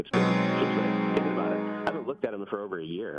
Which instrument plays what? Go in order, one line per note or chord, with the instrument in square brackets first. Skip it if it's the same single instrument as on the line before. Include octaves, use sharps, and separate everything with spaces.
[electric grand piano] B2 F#3 [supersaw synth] G#3 [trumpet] C4 [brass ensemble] D#4